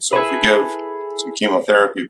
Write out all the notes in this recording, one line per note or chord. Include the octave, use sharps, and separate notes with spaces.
E4 G#4 A4 B4